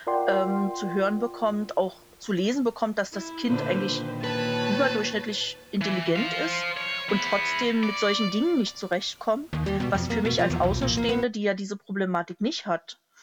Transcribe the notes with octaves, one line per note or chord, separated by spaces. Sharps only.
F4 A#4 D5 F#5 G5 C6
E4
A#2 D3 A#3 B4 C5
A#2 D#3
B4 C#5 A5
E3
C5 F5
C#5
B3 E4
D5
D#2
G3
B2
F2
A#3
B2
F3
E2
B1
A#2
A#3
B3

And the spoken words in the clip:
ähm, zu hören bekommt, auch zu lesen bekommt, dass das Kind eigentlich überdurchschnittlich intelligent ist und trotzdem mit solchen Dingen nicht zurechtkommt, was für mich als Außenstehende, die ja diese Problematik nicht hat,